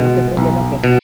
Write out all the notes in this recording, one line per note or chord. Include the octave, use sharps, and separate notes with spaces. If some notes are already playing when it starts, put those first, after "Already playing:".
Already playing: B2 G#3
B1
B2